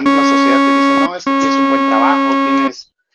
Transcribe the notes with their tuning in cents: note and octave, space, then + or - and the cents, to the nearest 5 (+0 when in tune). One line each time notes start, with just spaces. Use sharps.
C#4 +0
C#4 -20